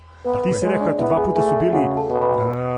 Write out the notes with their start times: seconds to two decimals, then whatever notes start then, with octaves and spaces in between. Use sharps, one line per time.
0.25 B3 B4
0.44 B4
0.62 G#3 C#5
0.80 D4 D5
0.98 B3 E4 E5
1.17 G#4 G#5
1.35 A3 G#4 G#5
1.60 E5
1.72 C#3 F#4 F#5
1.97 A4 A5
2.09 B2
2.22 B4 B5